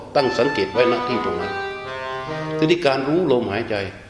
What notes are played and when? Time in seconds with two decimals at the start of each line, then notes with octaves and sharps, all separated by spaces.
0.17 A5
0.74 B3
1.09 G#3
1.38 G4
1.85 C3
2.27 D#3